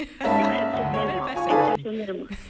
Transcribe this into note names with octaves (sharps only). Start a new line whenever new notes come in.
G#2 A#3 C#4 E5 A5 B5
D2
C#5
F4 G#5 C#6
G#4 A4 B4 D5 F5 G#5